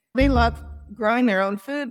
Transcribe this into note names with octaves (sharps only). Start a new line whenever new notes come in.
G#1
D2